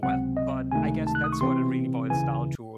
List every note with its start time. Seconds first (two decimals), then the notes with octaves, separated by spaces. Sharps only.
0.02 C#2 C3 F#3 C4 F#5
0.37 D#5
0.72 C#2 C3 D#3 A3 D#4 G#5
1.07 A5
1.15 F#6
1.24 D#6
1.32 C#6
1.41 C3 E3 C4 C6
2.10 D#2 C#3 E3 G#5